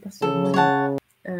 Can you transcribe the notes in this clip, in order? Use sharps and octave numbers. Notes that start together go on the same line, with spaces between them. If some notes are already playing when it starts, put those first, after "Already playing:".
C#3 A4
C#5 F#5 A5